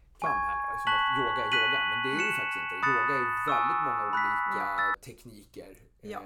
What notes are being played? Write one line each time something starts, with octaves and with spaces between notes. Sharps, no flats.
G#5 C#6 G#6
A5 C#6 F#6 B6 F#7
F#6 B6 D#7 F#7
F#6 C#7 E7
B5 D#6 F#6 A6 C#7
G#5 C#6 E6
B5 F#6 B6
E6 A6